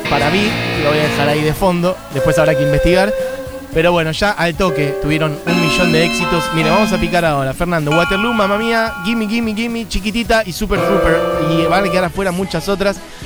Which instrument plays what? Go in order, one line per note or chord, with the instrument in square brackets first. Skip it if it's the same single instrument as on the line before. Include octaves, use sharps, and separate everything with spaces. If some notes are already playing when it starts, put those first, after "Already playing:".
[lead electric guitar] F3 A#3
[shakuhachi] C5
[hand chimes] G4 C#5 D5
[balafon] A#3 C#4 [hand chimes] F#4 D5 [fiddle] C6 E6
[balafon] A#3
[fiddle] C5 [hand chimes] A5 C6 E6
[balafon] A3 [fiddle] C5 G#5
[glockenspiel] G#5 C#6 F6 D7 D#7 F#7
[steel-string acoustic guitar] E3 F3 [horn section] D5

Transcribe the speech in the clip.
Para mí, lo voy a dejar ahí de fondo, después habrá que investigar. Pero bueno, ya al toque tuvieron un millón de éxitos. Miren, vamos a picar ahora. Fernando, Waterloo, Mamma Mía, Gimme, Gimme, Gimme, Chiquitita y Super Trooper. Y van a quedar afuera muchas otras.